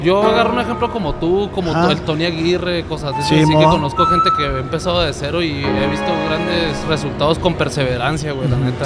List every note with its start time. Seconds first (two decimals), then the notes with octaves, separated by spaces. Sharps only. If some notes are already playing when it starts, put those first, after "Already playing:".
0.22 G3 F4 A4 D#5
3.12 A5
3.43 A#5
3.98 E6
5.64 G#2 G#4 C#5 D#5 G#5